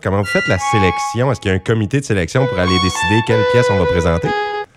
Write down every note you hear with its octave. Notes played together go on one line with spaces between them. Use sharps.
F6 B6
G#5 C#6
B4
C#6
A5
B4
B4
G#4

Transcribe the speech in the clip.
Comment vous faites la sélection? Est-ce qu'il y a un comité de sélection pour aller décider quelles pièces on va présenter?